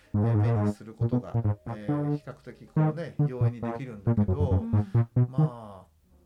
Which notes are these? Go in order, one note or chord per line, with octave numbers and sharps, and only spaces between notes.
G#2
A#2
G#2
A#2
G#2
A#2
B2
A#2
G#2
A#2
D3
D#3
D3
A#2
A#2
A#2
G#2
F#2
F#2
F#2
G#2
A#2
B2
D#3